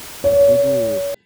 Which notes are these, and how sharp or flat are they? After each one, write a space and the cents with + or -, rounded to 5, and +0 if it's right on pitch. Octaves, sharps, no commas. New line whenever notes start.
C#5 +30